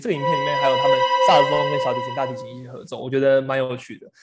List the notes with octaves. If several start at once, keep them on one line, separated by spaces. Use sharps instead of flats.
C5 B5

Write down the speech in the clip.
这个影片里面还有他们萨克斯风跟小提琴、大提琴一起合奏，我觉得蛮有趣的。